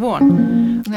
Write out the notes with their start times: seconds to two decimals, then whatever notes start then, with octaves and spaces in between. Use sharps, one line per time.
0.21 C#4
0.29 F3
0.38 A#3